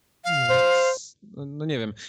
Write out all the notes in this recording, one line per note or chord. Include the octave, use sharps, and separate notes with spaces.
F5
C5